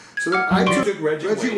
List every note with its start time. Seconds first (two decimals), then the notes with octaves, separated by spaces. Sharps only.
0.17 G#6
0.32 F#5 D6 F6
0.51 F#3 G3
0.66 D5 C6 C#6 D7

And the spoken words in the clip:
So then I took, took Reggie Wayne.